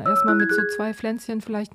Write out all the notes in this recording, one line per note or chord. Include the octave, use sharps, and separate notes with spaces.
C#5 E6
E6
E4 F#6
G#6
G#4 F#6
G#6